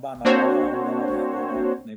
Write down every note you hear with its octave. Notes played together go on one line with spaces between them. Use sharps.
A#3 C4 D4 F#4 C5 C#5